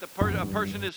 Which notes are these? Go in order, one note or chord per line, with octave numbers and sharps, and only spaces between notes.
F#2
E3
G2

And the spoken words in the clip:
the per- a person is